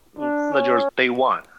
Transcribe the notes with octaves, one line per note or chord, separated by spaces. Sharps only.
D4
C#4